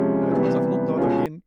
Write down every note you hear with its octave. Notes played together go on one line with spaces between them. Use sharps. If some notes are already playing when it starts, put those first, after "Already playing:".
Already playing: C3 F3 G#3 C#4
C3 E3 G3 B3
B2 G#3 C#4 F4